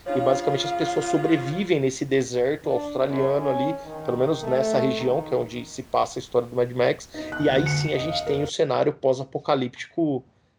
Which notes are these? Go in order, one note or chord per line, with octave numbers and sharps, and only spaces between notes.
C#3 F3 D4 F4 C#5 F5
D4
F#2
C#4
D#3
A3
D#3
D#4
F#6
D2
C#7
D#5
F5
A#4